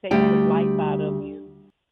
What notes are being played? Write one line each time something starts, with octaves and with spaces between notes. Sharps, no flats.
D2 G3 G5